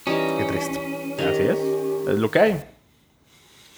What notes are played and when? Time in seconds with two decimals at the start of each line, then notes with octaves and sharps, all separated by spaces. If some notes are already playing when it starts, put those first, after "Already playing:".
0.07 E3 G3 C#4 D#4
1.18 D#3 G4 D#5 A#5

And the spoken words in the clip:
Qué triste. Así es. Es lo que hay.